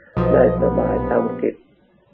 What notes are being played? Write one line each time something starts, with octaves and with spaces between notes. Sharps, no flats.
B1 F3 B4 C5 D#5
A#1 C3 B3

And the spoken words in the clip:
ได้สบายทำกิจ